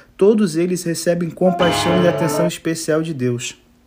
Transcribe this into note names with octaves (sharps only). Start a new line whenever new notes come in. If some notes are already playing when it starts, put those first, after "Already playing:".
F4
D2 G#2 G#4 F#7
A2 D3
A4
D#4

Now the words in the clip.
todos eles recebem compaixão e atenção especial de Deus.